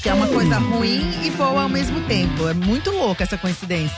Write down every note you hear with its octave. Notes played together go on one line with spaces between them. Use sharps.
C4
B3
B3
G3
F3
E3
F3
G3
F3
E3
C3
D3